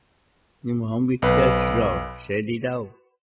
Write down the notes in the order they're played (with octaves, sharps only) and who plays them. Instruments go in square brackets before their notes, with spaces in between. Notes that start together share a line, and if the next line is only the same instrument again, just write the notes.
[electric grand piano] B1 B4